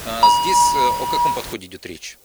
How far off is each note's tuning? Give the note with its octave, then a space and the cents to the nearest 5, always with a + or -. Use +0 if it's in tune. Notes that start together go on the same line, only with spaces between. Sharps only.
B5 -45